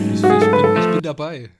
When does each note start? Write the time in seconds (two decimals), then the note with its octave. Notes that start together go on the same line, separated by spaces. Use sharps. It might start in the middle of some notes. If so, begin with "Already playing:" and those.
Already playing: G#2 F#3 A3 C#4
0.24 F#4
0.30 G#4
0.42 A4
0.53 B4
0.64 A4
0.76 F3 A3